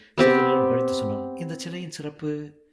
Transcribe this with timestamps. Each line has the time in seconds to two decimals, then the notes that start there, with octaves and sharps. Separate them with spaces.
0.18 B3 C4 G4